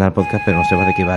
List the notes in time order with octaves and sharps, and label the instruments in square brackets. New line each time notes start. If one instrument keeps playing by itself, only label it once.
[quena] G#5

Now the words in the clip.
al podcast pero no sepan de qué va